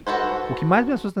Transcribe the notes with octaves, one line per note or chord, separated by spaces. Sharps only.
F#4 A4 B4 C5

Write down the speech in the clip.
Entendi. O que mais me assusta